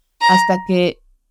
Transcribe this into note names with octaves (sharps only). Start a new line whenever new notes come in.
A#5